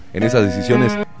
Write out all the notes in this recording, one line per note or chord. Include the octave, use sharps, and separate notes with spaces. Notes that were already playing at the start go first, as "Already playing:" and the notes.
B3 D#5
G#3